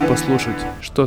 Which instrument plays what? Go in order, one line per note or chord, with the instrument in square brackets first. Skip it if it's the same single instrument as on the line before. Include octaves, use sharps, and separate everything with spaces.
[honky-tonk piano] D3 E3 B3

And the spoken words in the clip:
послушать, что